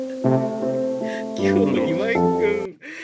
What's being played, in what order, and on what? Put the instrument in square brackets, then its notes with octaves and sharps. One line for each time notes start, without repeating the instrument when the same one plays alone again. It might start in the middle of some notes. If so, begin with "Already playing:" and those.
Already playing: [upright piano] C4
[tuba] C3 [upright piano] A3
[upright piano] C4
A3
[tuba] G2 [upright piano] G3
[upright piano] C4
[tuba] F2 [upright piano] A4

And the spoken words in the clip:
今 なんで日今井くん